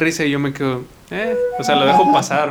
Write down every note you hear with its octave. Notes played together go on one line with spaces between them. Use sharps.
B4
F#5
G#5